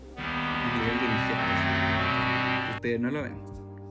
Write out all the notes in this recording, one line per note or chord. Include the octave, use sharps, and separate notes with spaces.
D#2 D#3 G3 B3
G4
B2 G3 C4 A4
F#4
F#2 D#3 F#3 A3 C4
F#4
B2 G3 C4 F#4
F#4